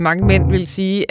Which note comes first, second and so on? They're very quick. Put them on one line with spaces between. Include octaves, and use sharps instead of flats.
A#2 E2 C#3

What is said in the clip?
mange mænd vil sige,